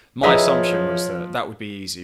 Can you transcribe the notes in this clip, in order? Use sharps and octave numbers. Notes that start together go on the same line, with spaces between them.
F3 E4 G#4 B4 C#5 D#5 E5 A#5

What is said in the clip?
my assumption was that that would be easy.